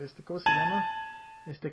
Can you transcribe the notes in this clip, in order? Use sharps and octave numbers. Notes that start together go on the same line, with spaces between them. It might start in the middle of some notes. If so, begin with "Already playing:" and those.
A5 G#6 D#7 F#7